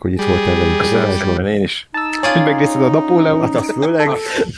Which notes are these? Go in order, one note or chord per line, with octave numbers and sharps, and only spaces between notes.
G3 G#4
D#4 A5 E6
C#4 F4 G#4 D5
A4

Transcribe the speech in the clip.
hogy itt voltál velünk az Köszönöm adásban. szépen, én is. Hogy megnézted a Napóleót. Hát azt főleg, azt